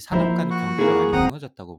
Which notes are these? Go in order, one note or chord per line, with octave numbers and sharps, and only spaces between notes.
F3 A#3 E4 C5 A#5
F#4 F#5
E3 A#3 G#4
D#1 D#2 C4 F#5 A#5 D#6